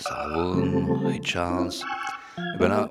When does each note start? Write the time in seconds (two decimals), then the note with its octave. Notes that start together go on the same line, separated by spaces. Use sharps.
0.06 D5 F#5 D#6 E6
0.54 C#3 F3 G3 A3 C4 A4
1.50 C4 C#4 E4 F4
1.81 G5 G#5 C#6 E6 F#6
2.37 F3 F5 G#6
2.60 G#3 A#3 G4 D#5 E5